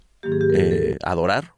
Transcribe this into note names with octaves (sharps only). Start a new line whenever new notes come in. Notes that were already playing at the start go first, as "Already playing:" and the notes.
G#2 D#3 F#3 A#3 G4
G#4
G4
A#4
A4
A#4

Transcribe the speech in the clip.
eh, adorar.